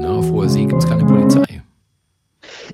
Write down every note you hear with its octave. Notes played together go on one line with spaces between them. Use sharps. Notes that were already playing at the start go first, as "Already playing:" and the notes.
Already playing: F#4
E2
C#3 G#3
E2 C5
C#3 G#3
C4
C#4